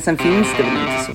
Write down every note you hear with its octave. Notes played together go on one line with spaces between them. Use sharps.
C3
B2
C3
B2
C3
D3
C3